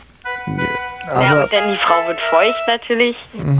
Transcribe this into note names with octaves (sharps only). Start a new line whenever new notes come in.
B4 F#5
B4
A#4
G#4 F5
F5
A4 E5
A#4 E5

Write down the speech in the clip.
Ja, ja, aber und dann die Frau wird feucht natürlich Mhm.